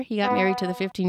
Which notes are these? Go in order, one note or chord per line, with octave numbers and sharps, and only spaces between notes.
B3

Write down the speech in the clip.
he got married to the 15